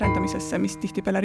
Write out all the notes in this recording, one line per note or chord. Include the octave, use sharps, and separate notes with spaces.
D2 G#2 D#3 B5 C7